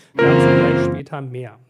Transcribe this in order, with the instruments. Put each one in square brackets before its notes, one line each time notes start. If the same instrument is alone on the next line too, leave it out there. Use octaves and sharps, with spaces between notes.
[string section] F#2 E3 A#3 [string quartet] C#3 C4 C5 [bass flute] F4 [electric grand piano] A#4